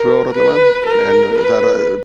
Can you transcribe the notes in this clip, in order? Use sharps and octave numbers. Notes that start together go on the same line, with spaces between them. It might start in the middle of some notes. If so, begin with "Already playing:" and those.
Already playing: A#4
B4
A#4
B4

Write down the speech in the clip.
tvö ára allavega. En það er